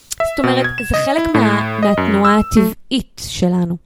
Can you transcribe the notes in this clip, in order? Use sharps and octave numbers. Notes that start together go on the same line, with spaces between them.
E5
B2
G#6
E7
D#5
E4
A2
D#5
F#2
E6
A3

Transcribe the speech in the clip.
זאת אומרת, זה חלק מה, מהתנועה הטבעית שלנו.